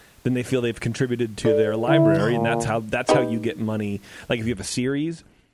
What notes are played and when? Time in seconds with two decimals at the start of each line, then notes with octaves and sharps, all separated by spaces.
1.45 A4 D5
1.88 D3 E4
2.32 A#2
3.09 D#4 G4 B4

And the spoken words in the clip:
then they feel they've contributed to their library, oh. and that's how that's how you get money. Like if you have a series.